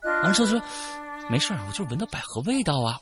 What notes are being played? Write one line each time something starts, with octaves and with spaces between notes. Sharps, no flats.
D4 F4 D#5 F#6
B4
D4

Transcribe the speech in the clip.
完了之后说没事儿，我就是闻到百合味道啊！